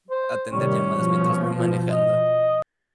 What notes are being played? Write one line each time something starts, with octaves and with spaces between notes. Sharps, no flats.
C5
C3 D#3 G3 C#4
B2 F3
D#5